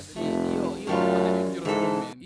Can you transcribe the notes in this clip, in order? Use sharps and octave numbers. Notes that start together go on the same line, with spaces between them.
F1 A3
F#2 A2 G3 F4
G#2 E3 A4